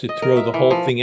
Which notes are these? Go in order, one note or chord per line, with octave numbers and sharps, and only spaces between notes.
D#5
A#4
E5
E3
F3